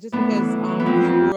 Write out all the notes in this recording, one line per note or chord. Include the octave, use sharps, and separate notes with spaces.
A2 B3 D4
E3
E3
E3
B3
F3 C4
F2